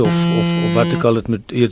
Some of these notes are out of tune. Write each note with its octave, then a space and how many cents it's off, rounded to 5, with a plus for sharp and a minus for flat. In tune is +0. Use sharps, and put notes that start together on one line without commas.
F3 -40